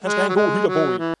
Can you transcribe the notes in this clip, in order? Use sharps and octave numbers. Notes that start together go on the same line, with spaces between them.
G#3
F#3
G#3
F#3
E3